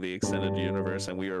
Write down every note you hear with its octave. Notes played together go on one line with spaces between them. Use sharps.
G2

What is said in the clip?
the extended universe, and we were